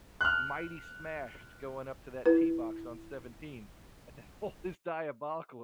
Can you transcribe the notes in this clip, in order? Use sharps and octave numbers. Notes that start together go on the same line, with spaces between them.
F6 F#6
E4 B4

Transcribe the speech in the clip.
mighty smashed going up to that tee box on 17, and that hole is diabolical.